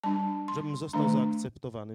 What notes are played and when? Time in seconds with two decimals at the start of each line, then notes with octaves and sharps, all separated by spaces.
0.03 G3 D4 A5
0.48 C6
0.93 D#3 A3 D4 A#5